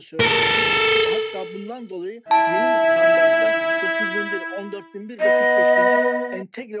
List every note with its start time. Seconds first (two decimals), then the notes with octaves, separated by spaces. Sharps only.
0.20 A4 A#4
2.31 E4 E5 A5
5.20 B3 D#5